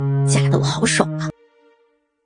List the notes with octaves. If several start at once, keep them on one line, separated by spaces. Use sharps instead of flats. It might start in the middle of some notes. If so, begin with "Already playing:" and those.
Already playing: C#3
D#3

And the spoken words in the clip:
夹得我好爽啊！